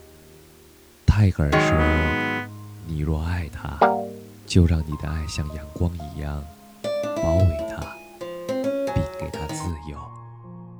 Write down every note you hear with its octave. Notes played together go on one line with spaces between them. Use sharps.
D#3 F#3 G#3
B3
G3 A#3 F5 F#5
D5
D4
E4
E5
A2
G#5
F3
C4
C#4
F#3
A#4
D#3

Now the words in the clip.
泰戈尔说：“你若爱他，就让你的爱像阳光一样包围他，并给他自由。”